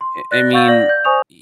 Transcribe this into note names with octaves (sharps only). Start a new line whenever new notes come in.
C6
D5 F#6 A6 A#6
F5 F#5 C#6 E6 G6 A6
D5 A#6 F#7
G6
C5 G#5 C#6 D#6 F7